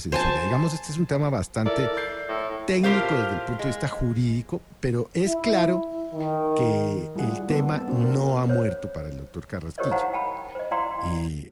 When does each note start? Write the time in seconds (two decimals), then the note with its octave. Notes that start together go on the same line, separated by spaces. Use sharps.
0.12 C5 G#5 A5
1.66 E4 A4 A#4 D5
1.97 G6 C7
2.29 A2
2.83 A2 F4 G4 A#4 C5 F5
3.59 G#3
5.24 E4
6.13 D#3
7.16 G3 E4 F4 G#4 F#5
7.48 A#3 B3 A4
7.72 B3 C4 A4 A5
7.87 A#3 C4 D4 F#4
8.04 A#4
8.49 C5 C#5
9.78 E4 G4 A#4 C5 C#5 D#5
9.91 D#4 C5 F5 F#5 A#5
10.13 G5 A5 B5
10.55 C5 D#5
10.71 E4 D5 F5 G5 A#5 C6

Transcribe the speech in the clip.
censura. Digamos, este es un tema bastante técnico desde el punto de vista jurídico, pero es claro que el tema no ha muerto para el doctor Carrasquilla. Eh,